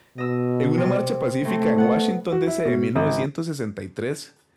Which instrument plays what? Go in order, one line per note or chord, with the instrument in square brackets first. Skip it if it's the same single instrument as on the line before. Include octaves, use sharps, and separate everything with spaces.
[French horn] B2 [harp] D#5 E6
[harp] C3
[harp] A2 C4 [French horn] A3
[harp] B3 F#5
[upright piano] F#4
E4
B2
G#1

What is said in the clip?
En una marcha pacífica en Washington DC de 1963,